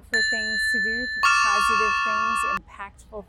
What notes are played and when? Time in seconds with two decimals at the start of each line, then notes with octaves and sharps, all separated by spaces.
0.14 A6
1.23 C#6 D6 F6 E7